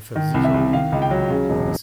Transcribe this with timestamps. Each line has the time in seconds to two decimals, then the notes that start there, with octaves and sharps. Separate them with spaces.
0.16 D#3
0.34 C2
0.44 E5
0.54 C2
0.73 D#3 F5
0.92 C#2
1.02 G5
1.11 F#3
1.30 C#3
1.50 E1